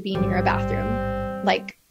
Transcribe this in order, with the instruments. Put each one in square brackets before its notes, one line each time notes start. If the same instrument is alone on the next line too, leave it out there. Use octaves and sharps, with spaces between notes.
[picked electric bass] A1 G#2 E3 [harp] G3 [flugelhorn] C4